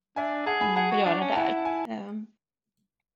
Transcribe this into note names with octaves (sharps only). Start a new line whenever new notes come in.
D4 E5 G#5
G#4 F#5 A5
G#5 B5
G#4 F#5 A5
F#4
D4
C#4
E4 F#5 A5
G#5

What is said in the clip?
mm. att göra där? Um,